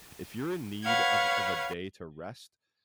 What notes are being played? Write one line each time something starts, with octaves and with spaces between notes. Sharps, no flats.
B4 C#5 F5 F#5 G#6